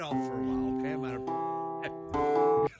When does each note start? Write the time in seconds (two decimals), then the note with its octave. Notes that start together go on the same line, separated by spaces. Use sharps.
0.11 C3
1.27 E3
2.14 D3
2.35 E3